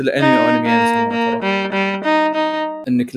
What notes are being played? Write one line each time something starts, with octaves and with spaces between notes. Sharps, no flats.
D#4
A#3
A#3
G3
G3
D#4
D#4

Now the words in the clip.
إلا أنمي أو أنميين يسوونه ترى. إنك